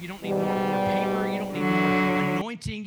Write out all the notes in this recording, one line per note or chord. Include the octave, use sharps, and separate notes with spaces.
G#2 B2 G3
D3 F#3